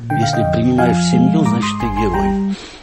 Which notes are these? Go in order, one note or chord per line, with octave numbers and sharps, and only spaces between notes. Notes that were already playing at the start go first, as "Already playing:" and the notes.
Already playing: A#2
D3 G5
F5
D#5 G5
F2
F3 F5 G#5
G#3
G#2 A#5 D6
C6 D#6
G#1 G#5 C6
G#5 C6
G3 G5 A#5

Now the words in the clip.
Если принимаешь семью, значит, ты герой.